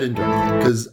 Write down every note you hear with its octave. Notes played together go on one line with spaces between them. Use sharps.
A1 G#2 E3 A3 E4 A4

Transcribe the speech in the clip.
didn't do anything because